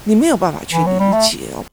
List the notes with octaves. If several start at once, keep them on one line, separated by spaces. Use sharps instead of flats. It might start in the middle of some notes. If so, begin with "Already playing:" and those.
E3
F#3
G3
A3